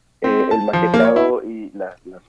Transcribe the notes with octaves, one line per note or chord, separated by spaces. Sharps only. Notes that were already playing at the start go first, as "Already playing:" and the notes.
C4
A5
F3
A#3
C#5
E4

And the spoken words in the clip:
Eh, el maquetado y la,